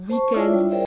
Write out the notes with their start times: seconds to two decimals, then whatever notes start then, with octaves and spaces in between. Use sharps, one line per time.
0.10 C5 A5 C#6
0.34 D4 E4 F4 C#5 D5 E5
0.53 G3
0.71 G#4 A#4 C5 D5 E5 G5